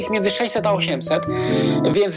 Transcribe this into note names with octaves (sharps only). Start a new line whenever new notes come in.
B4 D#5
E3
D5
B2 D#4 F#4
D3 A3 C4 F4 A4
E4